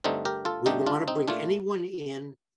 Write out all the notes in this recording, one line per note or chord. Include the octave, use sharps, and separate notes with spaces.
G2 D3 A3 C4 D#4
G4 A#4
F4 A4
G2 D3 A3 D#4 G4
D4 F4
C4 D#4
A#2 A3 D4 F4